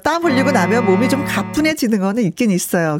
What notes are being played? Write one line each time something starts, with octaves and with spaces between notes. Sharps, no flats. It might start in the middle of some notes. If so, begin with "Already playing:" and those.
A2 F#3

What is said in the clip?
땀 흘리고 나면 몸이 좀 가뿐해지는 거는 있긴 있어요.